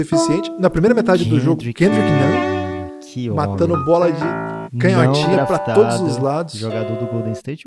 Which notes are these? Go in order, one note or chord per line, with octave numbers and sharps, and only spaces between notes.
E4
A#3
D4 F#4
C#3
D#6
E3
A1
D4 F#4 A4
D5 G5 A5 B5 F#6
F#4 C5 D#5 E5